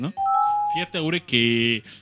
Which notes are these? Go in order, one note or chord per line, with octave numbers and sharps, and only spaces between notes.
G5
E6
G#5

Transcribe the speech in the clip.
¿no? Fíjate, Aure, que